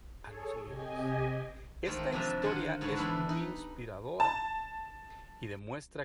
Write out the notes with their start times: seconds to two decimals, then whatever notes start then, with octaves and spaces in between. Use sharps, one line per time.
0.20 G#4 A4 C#5
0.60 C3 G4 D#5 G#5
1.85 D#3 G#3 A3 F4 G4 C5
2.12 F2 C3 D4 E5 A#5
2.42 D3 D#3 F4 C5 F#5 G#5
2.81 G#2 D3 G#3 B4 C#5 A5
2.97 E2 G3 D4 E4 A4 B4
3.29 D#4 B4
4.20 A5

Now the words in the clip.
a los libros. Esta historia es muy inspiradora y demuestra